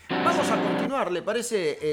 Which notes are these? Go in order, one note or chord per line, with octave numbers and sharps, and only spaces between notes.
F3 G3 C4 D4 F#4